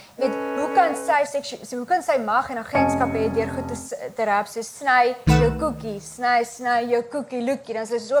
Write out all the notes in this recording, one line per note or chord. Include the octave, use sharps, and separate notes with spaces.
C#4 A4 B4 D#5
F1 C#4 D#5 G#5 A5 C#7
C2 D#3 A3 B4 F#5 E7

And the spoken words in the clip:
weet, hoe kan sy seksueel so hoe kan sy mag en agentskap hê deur goed te te rap so sny jou koekie, sny sny jou koekie lookie." Dan sê sy so,